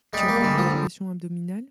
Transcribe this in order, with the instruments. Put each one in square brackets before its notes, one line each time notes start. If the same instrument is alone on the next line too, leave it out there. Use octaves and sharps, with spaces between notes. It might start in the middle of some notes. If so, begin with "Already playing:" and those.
[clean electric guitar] G3 [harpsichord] G#3
[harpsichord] A#3
[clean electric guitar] D3 [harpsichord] G#3
[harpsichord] F3